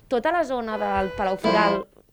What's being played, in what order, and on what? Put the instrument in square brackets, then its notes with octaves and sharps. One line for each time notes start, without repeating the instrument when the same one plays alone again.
[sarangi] B4
[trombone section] F3 G3 [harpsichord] A3 [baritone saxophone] E4 [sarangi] C5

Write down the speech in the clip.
Tota la zona del Palau Firal,